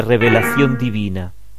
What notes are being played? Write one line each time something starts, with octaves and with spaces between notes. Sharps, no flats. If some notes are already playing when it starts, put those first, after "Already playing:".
A4
F#4
A#4
G4
A#3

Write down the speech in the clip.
revelación divina.